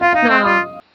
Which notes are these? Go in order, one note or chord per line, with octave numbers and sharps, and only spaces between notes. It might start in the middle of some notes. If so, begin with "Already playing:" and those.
F4 F5
D#4 F5
D#5
C4
F4 D#6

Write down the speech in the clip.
那。